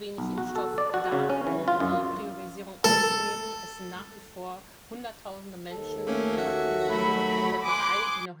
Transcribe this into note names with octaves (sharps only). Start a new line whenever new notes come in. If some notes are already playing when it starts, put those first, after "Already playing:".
B1
F#4
A4
D5
F#4
C#3
C#4
E3
F4
F#2
A4
D#2 A4
A3 A#3 C#4
F#4 E5 F#5
F#3 A3 F#4 B5
G#5 C6 D6 D#6 F#6